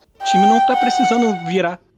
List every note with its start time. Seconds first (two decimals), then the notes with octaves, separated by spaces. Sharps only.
0.23 G5
0.74 F#5